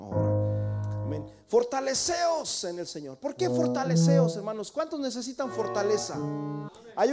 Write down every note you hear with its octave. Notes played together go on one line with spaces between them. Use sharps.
G#1
B2
E3
A#2 F#4
D3 G#3